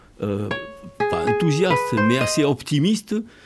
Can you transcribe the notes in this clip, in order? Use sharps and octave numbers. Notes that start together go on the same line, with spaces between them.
C#5
G#4
G#4
B4
C5
D#5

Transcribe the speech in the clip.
euh, pas enthousiaste, mais assez optimiste,